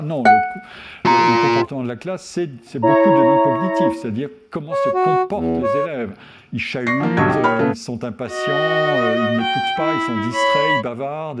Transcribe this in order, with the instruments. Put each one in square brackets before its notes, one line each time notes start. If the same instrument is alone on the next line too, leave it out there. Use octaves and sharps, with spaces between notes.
[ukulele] F#5
[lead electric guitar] F4 A#5
[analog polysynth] E4 C#5 A#5
[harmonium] C#5
F#4
E2
C#5
[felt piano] D5 C#6 A#6 C7
F3 A#3
B1 G2 D3 F#3 C#6 G#6
D#4 G4
C#5 G5 B5 F6
C#3 A3 B3
[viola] F#4 D#5
G5
E4
C#5 B5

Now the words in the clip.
Non, le, comportement de la classe, c'est beaucoup de non-cognitif, c'est-à-dire comment se comportent les élèves. Ils chahutent, euh, ils sont impatients, euh, ils n'écoutent pas, ils sont distraits, ils bavardent,